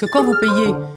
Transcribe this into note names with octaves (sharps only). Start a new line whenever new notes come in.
A6
G#4
F6
C5
D3